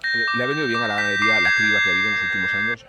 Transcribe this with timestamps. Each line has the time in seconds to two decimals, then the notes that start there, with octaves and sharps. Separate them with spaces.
0.04 G6 A#6
0.28 D6
0.51 G6
0.75 D6
0.98 G6 B6
1.22 D6 C7
1.45 G6 G#6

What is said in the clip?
Eh, le ha venido bien a la ganadería la criba que ha habido en los últimos años.